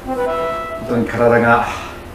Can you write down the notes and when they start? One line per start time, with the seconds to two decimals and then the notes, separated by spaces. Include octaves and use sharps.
0.07 C4
0.17 B4
0.27 E5